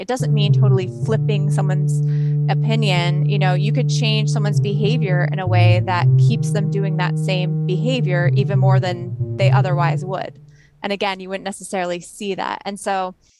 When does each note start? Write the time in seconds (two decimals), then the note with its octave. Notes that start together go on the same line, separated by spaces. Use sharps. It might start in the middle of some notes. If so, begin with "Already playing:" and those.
0.20 D3
0.46 C3
0.74 A#2
1.03 D3
2.96 D3
4.53 C3
4.63 D3
4.84 D#3
5.04 D3
5.46 A2
5.73 A#2
6.01 C3
6.29 D#3
7.94 D3
8.23 C3
8.40 D3
8.50 C3
8.78 A#2
9.20 A#2
9.40 C3
9.61 D3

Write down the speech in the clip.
It doesn't mean totally flipping someone's opinion. You know, you could change someone's behavior in a way that keeps them doing that same behavior even more than they otherwise would. And again, you wouldn't necessarily see that. And so